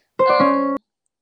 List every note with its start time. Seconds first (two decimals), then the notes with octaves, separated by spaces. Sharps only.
0.19 C5
0.29 D5
0.40 C#4